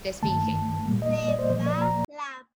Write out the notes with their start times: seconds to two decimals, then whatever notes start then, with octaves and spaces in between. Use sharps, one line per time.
0.22 G2 D#3 A3 A5
0.86 A#2 G3 A#3
1.02 D#5
1.18 D#5
1.28 D5
1.39 C5
1.50 A#2 F3 A#3 C5
1.66 D5
1.82 A#5